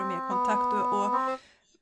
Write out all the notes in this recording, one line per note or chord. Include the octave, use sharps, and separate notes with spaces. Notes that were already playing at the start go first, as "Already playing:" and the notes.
Already playing: C4
B3
C4
C5